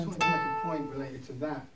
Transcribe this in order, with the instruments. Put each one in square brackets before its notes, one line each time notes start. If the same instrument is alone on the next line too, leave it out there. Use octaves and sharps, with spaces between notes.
[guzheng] A4 A5